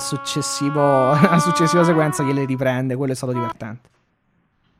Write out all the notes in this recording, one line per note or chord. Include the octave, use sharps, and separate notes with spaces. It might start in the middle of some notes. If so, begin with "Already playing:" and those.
Already playing: C#4
D4
D4
E4
F#4
F#4
E4
E4